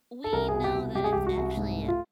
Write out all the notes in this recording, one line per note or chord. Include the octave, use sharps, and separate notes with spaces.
A4
C2 A#4
G#4
B2
G4
C2
G#3 G4
G#4
C2 G4
F#4
C2
G#2
A3
F4